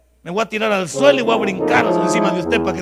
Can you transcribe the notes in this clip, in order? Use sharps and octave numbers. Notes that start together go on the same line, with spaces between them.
C#3 C4 C5
B1 D#3 C4 E4 F4
F2 C#3 A#3 B3 D#4 A4
F3 F#3 G#3 D#4 E4
E2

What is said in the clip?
me voy a tirar al suelo y voy a brincar encima de usted para que